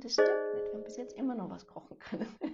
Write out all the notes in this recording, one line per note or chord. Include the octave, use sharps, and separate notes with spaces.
D#4 G#4 C5 D5 D#5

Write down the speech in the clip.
Das stimmt nicht. Wir haben bis jetzt immer noch was kochen können.